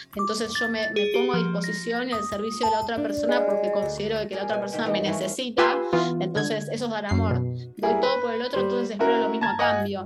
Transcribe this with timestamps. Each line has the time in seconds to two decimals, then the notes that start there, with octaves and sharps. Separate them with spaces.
0.19 D6
0.55 A6
0.96 G#4
1.14 G4
1.34 F3
1.64 A#6
2.12 D#6
2.63 A5
2.97 D4
3.28 G#3
3.82 D2
4.32 G#4 A#4 D5
4.49 B2 G#5
4.72 B2 D#3 G4 E5 C6
4.86 E3 F#3 A#3 C4 D#4
5.06 E3 F3 A3 E4 F#4 C5
5.22 F5
5.58 F4 G4 B4 G#5 C6 E6
5.93 E3 B3 F4
6.36 D3 G#6
7.09 F#2 C7
7.31 B2
7.83 G3 E4 G#4 A#4
8.03 B4
8.54 G3 C5
8.99 C#4 E4 F#4 A#4
9.41 A5 A#5 G#6 A6
9.59 D#5 F#5 G#5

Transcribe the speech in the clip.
Entonces yo me, pongo a disposición y al servicio de la otra persona porque considero que la otra persona me necesita. Entonces eso es dar amor. Doy todo por el otro, entonces espero lo mismo a cambio.